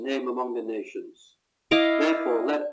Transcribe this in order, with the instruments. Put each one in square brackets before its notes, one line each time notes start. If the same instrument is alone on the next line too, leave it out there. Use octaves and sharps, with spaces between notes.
[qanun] E4 D#5 F5 D6